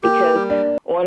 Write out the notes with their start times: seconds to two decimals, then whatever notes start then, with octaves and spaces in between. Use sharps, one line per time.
0.03 A#3 G4
0.34 G3
0.50 D4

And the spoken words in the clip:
because one